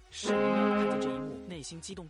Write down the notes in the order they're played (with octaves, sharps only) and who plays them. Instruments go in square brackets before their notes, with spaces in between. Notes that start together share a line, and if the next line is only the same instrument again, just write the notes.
[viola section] G#3 C4